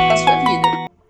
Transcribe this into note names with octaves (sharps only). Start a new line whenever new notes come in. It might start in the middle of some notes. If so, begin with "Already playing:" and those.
Already playing: E3 B3 F#4
E5
G#5
B5
A#5